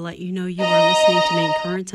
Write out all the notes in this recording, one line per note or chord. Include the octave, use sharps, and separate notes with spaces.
D#5 A#5